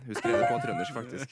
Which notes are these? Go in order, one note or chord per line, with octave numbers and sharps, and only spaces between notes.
F4
D5
F5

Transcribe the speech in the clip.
Hun skrev det på trøndersk, faktisk.